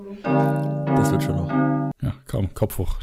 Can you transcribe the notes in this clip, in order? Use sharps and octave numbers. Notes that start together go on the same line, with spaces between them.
D3 F3 G#3 C4 D#4 D5
D3 F3 G#3 C4 D#4
D3 G3 C4 D#4